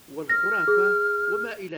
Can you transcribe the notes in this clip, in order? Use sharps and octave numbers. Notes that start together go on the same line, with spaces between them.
F6 A#6
G#4